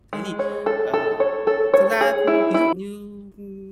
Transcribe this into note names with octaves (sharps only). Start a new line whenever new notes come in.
G#3
C#5
A4
A4
C#5
A4
C#5
G#4
E4
E4